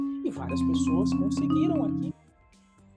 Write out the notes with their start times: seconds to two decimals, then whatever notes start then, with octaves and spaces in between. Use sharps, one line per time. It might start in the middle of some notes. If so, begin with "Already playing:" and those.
Already playing: C#4
0.37 F2 C#3 F3
0.49 C4
0.61 C4
0.74 C#4
0.87 F2 C#3 F3 C4
1.12 C#4
1.37 F#2 C#3 F3 C#4
1.50 D#4
1.75 C#4
1.90 C#3 F3